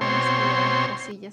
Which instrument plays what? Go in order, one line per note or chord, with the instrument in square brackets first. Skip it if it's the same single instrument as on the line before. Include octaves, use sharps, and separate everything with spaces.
[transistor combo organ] B2 C4 C#5 C6